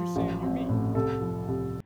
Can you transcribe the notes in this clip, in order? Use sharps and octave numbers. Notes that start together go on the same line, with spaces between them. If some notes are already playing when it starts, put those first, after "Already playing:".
Already playing: F3
A1
C4
A2
C2 A4
F3
C2